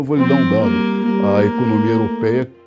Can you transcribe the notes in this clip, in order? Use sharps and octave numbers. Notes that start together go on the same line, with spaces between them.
F3 C4
G3 A#3
G3 A#3
A3